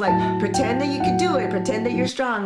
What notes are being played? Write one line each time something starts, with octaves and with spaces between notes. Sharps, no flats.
A2 F#3 A5
G5
A2 F#3 F#5
A2 F#3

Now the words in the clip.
like pretend that you could do it. Pretend that you're strong,